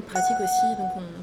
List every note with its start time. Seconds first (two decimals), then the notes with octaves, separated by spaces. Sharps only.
0.15 F#5